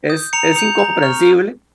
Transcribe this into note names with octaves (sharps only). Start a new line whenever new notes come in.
D#6 G6
A#5 C#7 F7
D#6 G6 C#7 F7
A#5
C#6 F6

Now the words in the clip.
Es, es incomprensible,